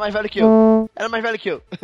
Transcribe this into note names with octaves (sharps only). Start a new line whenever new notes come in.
A3